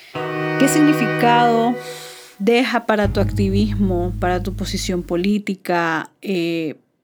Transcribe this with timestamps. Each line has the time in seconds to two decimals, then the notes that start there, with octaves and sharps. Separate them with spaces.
0.15 D#3 F#4 G4 B4 D#5 F#5
3.04 G1 G#2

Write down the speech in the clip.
qué significado deja para tu activismo, para tu posición política, eh,